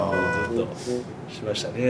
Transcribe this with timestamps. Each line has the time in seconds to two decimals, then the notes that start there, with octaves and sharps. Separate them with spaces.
0.12 F#2 B4
0.49 A#2
0.86 B2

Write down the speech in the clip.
としましたね。